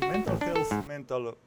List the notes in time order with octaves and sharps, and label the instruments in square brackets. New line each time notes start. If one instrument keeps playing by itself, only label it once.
[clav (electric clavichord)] F#4
F#4
A1
D4
A4
G#2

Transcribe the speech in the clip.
mental health, mental